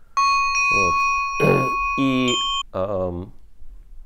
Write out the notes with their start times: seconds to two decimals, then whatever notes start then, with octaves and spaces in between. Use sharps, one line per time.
0.17 C#6
0.55 D#7
2.28 G7